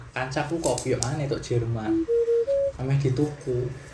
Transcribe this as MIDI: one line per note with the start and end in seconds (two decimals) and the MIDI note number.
1.87 2.02 64
2.08 2.23 70
2.26 2.42 70
2.47 2.67 73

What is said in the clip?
Kancaku yo aneh tok Jerman. Ameh dituku.